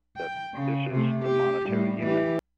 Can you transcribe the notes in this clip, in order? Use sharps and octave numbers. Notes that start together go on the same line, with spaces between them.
G5
C#3
C3 A3
G4
A2 G3
E3 G4